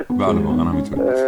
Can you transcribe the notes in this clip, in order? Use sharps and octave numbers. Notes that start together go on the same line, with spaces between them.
B3
G#2 F#3 G#3
B3
C#4
C#4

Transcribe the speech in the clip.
بله واقعا همینطور.